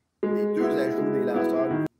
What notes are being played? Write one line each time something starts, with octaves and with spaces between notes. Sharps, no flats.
G#3
B3 E4
G#3
B3 E4
D#3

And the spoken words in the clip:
les deux ajouts des lanceurs nous